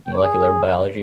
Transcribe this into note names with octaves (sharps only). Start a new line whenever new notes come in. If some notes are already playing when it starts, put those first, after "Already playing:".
G5
C#5
D6
G#4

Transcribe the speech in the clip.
molecular biology